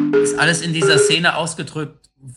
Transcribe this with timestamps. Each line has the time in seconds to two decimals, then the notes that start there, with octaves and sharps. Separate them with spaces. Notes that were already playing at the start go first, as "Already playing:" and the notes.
Already playing: D#3 G#3 B3 D4
0.13 G#4
0.82 G4
0.96 G#4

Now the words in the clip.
ist alles in dieser Szene ausgedrückt,